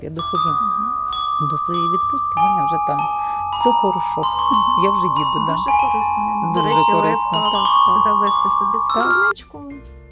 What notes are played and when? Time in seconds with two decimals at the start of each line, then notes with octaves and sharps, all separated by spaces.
0.19 D6
0.35 D#6
1.13 D6
1.74 D6
2.37 G#5
2.99 A5
3.53 B5
3.61 A#5
4.23 C6
4.39 C#6
4.54 C6
5.17 B5
5.68 G#5
5.79 A5
6.57 C6
6.72 A#5
7.34 B5
7.45 C6
7.55 D6
7.65 C#6
8.27 D6
8.90 E6
9.01 F6
9.11 F6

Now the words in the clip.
Я доходжу. До своєї відпустки в мене вже там все хорошо. Я вже їду. Дуже да. корисно. Дуже До речі, корисно. лайфхак Так, так. завести собі скарбничку,